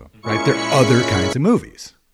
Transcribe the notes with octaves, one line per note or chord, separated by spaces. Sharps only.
A#2 G#3 C#4 E4 C#6 C#7
B5 B6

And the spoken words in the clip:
them, right? They're other kinds of movies,